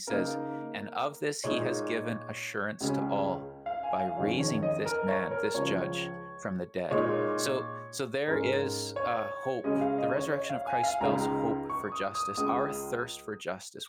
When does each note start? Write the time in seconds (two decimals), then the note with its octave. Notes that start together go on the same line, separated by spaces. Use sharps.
0.07 C#3 A#3 D#4 A#4
1.44 A#2 G#3 D#4 C#5
2.81 C#2 C#3 G#3 C#4
3.66 F5
3.83 G#5
4.00 F5
4.17 F2 D#3 G#3 C#4 C#5
4.40 C#5
4.63 D#5
4.86 A#4
5.08 C#5
5.31 A#4
5.54 C#2 C#3 F3 C#5
6.91 A#2 G#3 D#4 C#5
8.27 G#2 G#3 C#4 A#4
8.96 C#5
9.64 C#3 G#3 C#4 D#5
9.81 F5
9.98 D#5
10.15 C#5
10.32 C#5
10.50 F5
10.67 G#5
10.83 F5
11.01 C#2 C#3 G#3 D#4 A#5
11.69 C#6
11.92 D#6
12.15 D#6
12.37 C#2 C#3 G#3 D#6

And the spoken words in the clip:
says, And of this he has given assurance to all by raising this man, this judge, from the dead. So, so there is uh, hope. The resurrection of Christ spells hope for justice. Our thirst for justice,